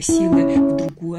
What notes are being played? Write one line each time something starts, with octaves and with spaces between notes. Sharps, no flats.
E4
C#4
C#4